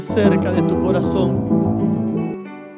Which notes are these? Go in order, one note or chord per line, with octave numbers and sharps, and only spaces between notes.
G1
G2 E3
G1
G2 E3
E2
C3 G3
E2
C3 G3
A1
A2 E3 G3
A1
A2 E3 G3
A2
E3 A3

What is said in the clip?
cerca de tu corazón.